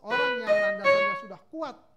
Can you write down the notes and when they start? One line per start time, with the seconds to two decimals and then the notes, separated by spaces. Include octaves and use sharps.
0.11 B4
0.47 D#5
0.84 C#5